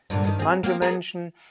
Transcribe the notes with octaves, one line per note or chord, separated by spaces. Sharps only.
G2 A#2 D3
G2 D#3
C4 G#4
A#3 C4
B3 G#4 A#4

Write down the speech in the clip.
Es gibt manche Menschen,